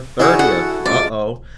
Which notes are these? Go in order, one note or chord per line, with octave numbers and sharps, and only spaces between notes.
D4 E4 F#4 G#4 C#5
A4 F#5
F#2 G#3 F4 D5